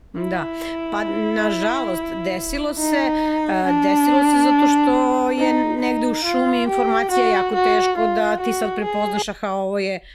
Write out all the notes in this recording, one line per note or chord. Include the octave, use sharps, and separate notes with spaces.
E4
D#4
D4
D#4
D#4
F4
G4
F#4
F#4
F4
F#4
G#4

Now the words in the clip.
Da, pa nažalost desilo se, e, desilo se zato što je negde u šumi informacija jako teško da ti sad prepoznaš aha ovo je